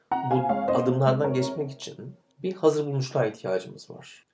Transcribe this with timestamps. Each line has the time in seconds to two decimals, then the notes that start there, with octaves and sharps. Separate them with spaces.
0.11 C3 F#5 A#5
0.30 C4 F5 G#5
0.49 G#3 C#5 F5
0.68 C3 C5 D#5
0.87 C4
1.06 G#3
1.24 C3 A#4 C#5
1.43 C3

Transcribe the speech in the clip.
bu adımlardan geçmek için bir hazır buluşluğa ihtiyacımız var.